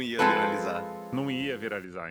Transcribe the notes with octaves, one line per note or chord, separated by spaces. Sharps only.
F3 G#3 C4 F4 A4 B4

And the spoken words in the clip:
ia viralizar. Não ia viralizar,